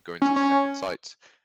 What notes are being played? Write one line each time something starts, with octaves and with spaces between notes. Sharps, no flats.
C#4
C#4